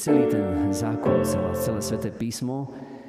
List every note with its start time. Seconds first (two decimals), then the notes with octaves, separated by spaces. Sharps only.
0.08 A#3 D4 F#4 A4
1.05 F1 A3 G4 C5 C#5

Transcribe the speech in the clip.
celý ten zákon, celá, celé sveté písmo,